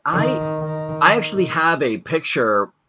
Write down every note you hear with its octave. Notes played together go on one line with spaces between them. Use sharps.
D#3
D#3
D#3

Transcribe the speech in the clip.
I I actually have a picture.